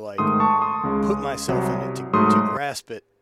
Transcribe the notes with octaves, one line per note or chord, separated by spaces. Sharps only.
G#2 D#3 A3 C6 D#6
A5 C#6
C6 D#6
C#2 C#3 G#3
C2 C3 F#3
G#2 F#3 A3 C6 D#6